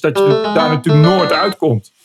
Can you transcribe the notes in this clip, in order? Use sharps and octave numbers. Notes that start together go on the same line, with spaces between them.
G3
A3
G#3
B3
A3
D4
D4
D#4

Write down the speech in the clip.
Dat je daar natuurlijk nooit uitkomt.